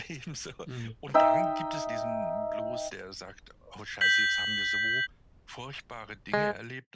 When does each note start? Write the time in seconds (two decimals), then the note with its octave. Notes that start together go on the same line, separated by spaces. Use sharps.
1.14 D#4 E5 G5
4.01 G6 B6 F#7
6.34 G#3